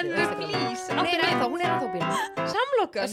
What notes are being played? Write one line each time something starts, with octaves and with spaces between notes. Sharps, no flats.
G2 E3 G#3 C4 G#4
B2 G3 A#3 C#4 F#4
B2 G3 A#3 C#4
F#4
B2 G3 B3 F4
B2 G3 B3 F#4
A2 E3 G3 C4 G4
A2 E3 G3 C4 C5